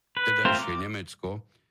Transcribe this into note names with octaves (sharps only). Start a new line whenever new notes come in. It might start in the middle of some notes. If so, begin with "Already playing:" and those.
B4
A3 C4 F4 A#4 C5
D6